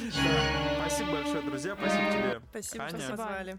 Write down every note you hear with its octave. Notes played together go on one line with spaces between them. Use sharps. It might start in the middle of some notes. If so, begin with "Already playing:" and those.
C#2 D#3 C#4 A#4 G#5 F#6
D4
G3 G#3 D#4 F4 G4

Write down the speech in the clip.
Да. Спасибо большое, друзья. Спасибо тебе, Спасибо, что позвали.